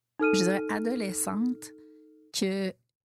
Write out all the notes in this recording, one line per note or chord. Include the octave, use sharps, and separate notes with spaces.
D#4 A4 F6 D#7